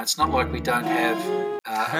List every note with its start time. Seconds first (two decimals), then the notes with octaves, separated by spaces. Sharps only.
0.21 D#2 D3 E3 A#3
0.83 F#3 E4 F4 F#5 G#6
1.24 F#4 G#4